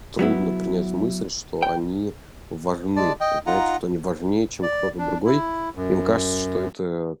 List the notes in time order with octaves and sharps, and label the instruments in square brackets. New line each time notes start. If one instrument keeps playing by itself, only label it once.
[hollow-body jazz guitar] F#3 B3 E4
G5
[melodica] G#3 D5 A5
D#5 G5
D#4 F4 F#5 A#5
[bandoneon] D5
D4
E4
F#2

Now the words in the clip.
трудно принять мысль, что они важны, знаете, что они важнее, чем кто-то другой. Им кажется, что это